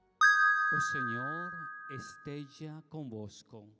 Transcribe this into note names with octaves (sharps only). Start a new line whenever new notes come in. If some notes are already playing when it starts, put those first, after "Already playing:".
D#6 G6 G#6